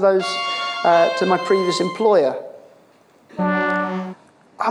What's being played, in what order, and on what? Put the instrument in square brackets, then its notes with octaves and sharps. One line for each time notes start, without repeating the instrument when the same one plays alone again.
[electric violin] F5 C#6
C5
C6
[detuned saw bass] F#3 [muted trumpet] D4